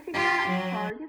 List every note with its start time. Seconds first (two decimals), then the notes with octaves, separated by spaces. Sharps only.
0.13 F4 G4
0.48 F#3